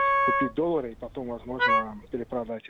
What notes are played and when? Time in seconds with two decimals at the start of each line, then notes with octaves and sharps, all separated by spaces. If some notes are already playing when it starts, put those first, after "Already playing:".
Already playing: C#5
1.60 B4
1.68 C#5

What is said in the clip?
купить доллары и потом, возможно, перепродать